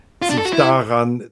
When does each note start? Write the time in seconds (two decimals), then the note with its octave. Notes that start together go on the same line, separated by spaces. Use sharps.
0.22 F4
0.30 D4
0.37 A4
0.45 F#4
0.53 E4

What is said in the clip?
sich daran